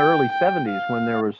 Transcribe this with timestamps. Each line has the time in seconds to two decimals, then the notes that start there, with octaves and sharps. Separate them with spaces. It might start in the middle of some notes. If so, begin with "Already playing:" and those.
Already playing: G5
0.32 G5
0.72 F5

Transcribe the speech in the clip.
early '70s, when there was